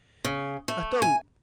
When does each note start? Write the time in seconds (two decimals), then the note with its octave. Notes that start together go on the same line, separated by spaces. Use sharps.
0.25 C#3
0.68 A3
1.02 G#5